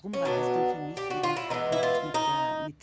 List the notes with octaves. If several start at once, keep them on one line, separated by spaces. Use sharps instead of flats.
C#4
B2 F#3 B3 D4
G4
F#4
F4
E4
E3 G#3 B3 D#4
E4
F4
D#4